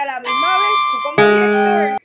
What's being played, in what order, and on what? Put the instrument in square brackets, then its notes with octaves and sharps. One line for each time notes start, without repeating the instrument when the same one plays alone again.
[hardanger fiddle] C6 D6
[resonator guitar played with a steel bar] G#3
[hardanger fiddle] G5